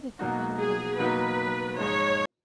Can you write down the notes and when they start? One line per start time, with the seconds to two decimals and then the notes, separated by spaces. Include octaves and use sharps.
0.19 B2 F#3 A#3 D#4 F#4
0.60 G#4
0.98 B2 F#3 A#3 D#4 F#4 B4
1.78 G#2 F3 G#3 D#4 C#5